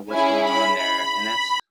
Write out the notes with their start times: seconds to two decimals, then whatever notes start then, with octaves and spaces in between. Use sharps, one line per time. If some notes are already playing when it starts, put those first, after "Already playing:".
0.11 C#4 E4 G#4 G#5
0.44 B5
0.78 B5